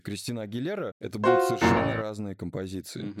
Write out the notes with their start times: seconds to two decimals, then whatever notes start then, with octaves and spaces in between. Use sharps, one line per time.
1.24 F4 F#4 C5
1.61 C2 F#2 A#2 E3
1.76 A1